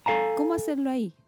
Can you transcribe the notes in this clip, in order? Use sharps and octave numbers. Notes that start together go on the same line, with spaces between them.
A4 F5 G#5 A#5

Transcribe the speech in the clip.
¿cómo hacerlo ahí?